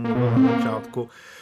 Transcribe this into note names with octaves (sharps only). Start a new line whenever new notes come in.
A#3
B2
A#2
C4
A#3